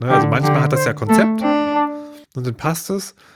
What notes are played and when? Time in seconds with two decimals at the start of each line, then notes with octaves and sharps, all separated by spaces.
0.10 D3 G4
0.43 D3 G4
0.75 C5
1.08 A3 A4
1.41 C4 D4
1.74 D4